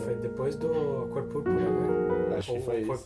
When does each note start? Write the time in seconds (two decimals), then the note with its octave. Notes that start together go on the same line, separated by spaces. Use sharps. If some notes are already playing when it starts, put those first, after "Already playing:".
Already playing: A#2 G#3 A#4
0.61 A#2 F3 A#3 A#4
1.46 F2 D#3 F#3 F#4
1.66 G#4
1.88 A#4
2.10 B4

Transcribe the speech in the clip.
foi depois do A Cor Púrpura, né? Acho Ou que foi foi isso.